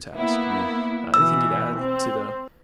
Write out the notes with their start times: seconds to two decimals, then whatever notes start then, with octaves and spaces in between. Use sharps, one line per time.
0.13 A#3 B3 E4
1.14 B2 E3 E6
1.78 C4